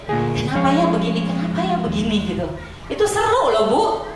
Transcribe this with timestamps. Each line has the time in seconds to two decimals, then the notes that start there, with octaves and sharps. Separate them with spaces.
0.09 D2 A#2 G#4
0.55 F3 G#3 C#4 F5 C#6
1.87 D#2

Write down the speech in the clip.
Kenapa ya begini? Kenapa ya begini gitu? Itu seru loh, Bu.